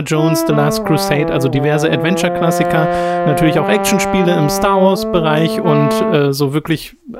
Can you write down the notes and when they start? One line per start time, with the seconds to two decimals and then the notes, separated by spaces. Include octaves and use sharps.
0.16 E4
0.49 A3
0.84 G3
1.18 E3
1.53 D3
1.86 E3
2.21 F3
3.58 G3
4.27 G3
4.95 A3
5.64 A3